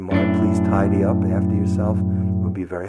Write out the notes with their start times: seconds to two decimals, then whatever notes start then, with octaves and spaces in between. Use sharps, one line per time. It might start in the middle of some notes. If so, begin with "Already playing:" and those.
0.11 F#2 A2 D4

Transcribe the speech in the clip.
mind please tidy up after yourself? It would be very